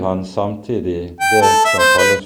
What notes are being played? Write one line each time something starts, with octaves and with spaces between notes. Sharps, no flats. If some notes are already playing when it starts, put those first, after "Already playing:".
G5
A4
E5
C5
B4